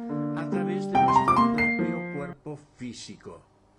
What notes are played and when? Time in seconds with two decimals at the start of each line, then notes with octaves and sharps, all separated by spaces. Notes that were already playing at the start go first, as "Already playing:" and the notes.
Already playing: A#3
0.09 D3
0.52 G3
0.94 C3 G5
1.08 C6
1.16 A#5
1.28 D6
1.36 A#3 C6
1.58 C7
1.79 F3